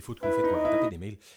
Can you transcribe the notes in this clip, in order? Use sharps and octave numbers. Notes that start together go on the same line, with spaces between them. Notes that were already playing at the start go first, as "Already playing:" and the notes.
E4 B4
D#4
D#5
E4